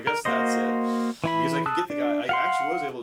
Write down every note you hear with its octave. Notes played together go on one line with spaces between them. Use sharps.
A#4
A#3 F#4 C5 D#5
E3 E4 B5
A5 D#6 E6 F#6
D4
F5 F#5 C6